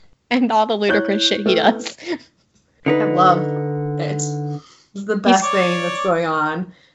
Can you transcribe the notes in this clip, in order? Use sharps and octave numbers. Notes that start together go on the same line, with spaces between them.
E4 C#5 F#6 G6
A3 A4 B4 G5
D3 D#4 B4
C#5 D5 D6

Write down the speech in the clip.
and all the ludicrous shit he does. I love it. It's the best thing that's going on